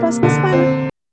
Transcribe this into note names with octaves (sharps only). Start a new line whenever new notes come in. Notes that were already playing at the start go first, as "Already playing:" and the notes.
Already playing: C3 A#3
D3
C4